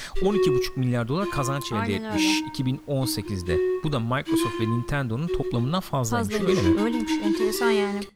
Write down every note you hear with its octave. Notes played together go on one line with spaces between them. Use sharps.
G4
F#4
F4
D#4
D#4
F4
F#4
E4
F4
F#4
F#4
F4
G#4
G4
F#4
F4
E4
D#4
D#4
D#4
E4
F4
F#4
G4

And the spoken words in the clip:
12,5 milyar dolar kazanç elde Aynen etmiş 2018'de. Bu da Microsoft ve Nintendo'nun toplamından fazlaymış. Fazlaymış. Öyle mi? Öyleymiş. Enteresan yani.